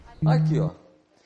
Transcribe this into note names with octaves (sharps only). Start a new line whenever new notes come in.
D#3